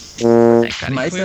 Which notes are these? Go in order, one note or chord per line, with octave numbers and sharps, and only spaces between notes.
A#2